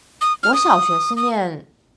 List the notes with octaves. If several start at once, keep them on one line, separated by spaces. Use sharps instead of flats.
D#6
F6
D#6
D#6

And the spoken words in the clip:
我小学是念